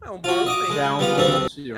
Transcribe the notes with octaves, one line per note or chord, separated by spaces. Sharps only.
F4 F#4
D#5 D6
G#3
G3 B3 F4
D2 G3 C4